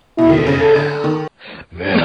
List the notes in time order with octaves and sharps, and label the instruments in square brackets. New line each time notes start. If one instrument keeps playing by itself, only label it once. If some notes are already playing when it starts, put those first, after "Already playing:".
[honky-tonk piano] B2 [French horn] E4
[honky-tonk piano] D#3
D3
C#3
[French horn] A4
[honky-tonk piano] D3
D#3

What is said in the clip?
Yeah. Venom.